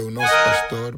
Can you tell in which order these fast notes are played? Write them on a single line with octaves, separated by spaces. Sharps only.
G#5 F#5 D#6 D#5 A#4